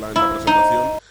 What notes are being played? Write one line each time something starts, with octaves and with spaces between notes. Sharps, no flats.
E4
D#4